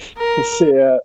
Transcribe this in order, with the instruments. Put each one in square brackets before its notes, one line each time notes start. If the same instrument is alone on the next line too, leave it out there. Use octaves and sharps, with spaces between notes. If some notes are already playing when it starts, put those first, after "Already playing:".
[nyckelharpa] A#4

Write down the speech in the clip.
c'est,